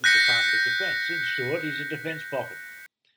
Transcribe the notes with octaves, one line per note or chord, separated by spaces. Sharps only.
F#6 G6 A#6 B6 C#7